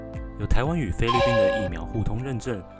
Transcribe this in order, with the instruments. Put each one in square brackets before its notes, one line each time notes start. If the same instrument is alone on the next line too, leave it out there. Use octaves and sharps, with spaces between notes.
[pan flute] C6
G5
C#5